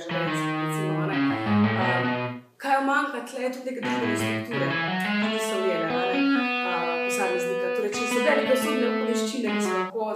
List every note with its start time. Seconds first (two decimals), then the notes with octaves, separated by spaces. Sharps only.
0.11 E3
0.27 D#3
1.13 C#3
1.30 A2
1.46 G#2
1.64 A2
1.81 B2
2.04 B2
3.85 B2
4.02 A2
4.20 A2
4.53 C#3
4.70 E3
4.88 F#3
5.04 G#3
5.22 A3
5.90 B3
6.13 C#4
6.35 B3
7.94 B3
8.11 B3
8.28 A3
8.47 A3
8.63 A3
9.49 G#3
9.65 F#3